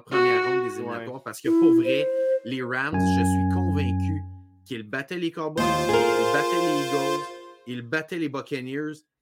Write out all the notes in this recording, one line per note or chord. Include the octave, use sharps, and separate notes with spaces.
F#4
E4
C5
F#2 G#5
D#2 F4 C5
G#4 A#4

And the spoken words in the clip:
première ronde des éliminatoires parce que pour vrai, les Rams, je suis convaincu qu'ils battaient les Cowboys, ils battaient les Eagles, ils battaient les Buccaneers